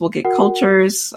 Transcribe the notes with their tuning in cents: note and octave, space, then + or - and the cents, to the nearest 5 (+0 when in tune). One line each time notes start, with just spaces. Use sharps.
F#4 -15 A#4 -15 F#5 +25